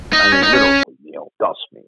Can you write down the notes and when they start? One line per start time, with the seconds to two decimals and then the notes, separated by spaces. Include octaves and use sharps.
0.13 D#4
0.32 C#4
0.43 D#4
0.53 C#4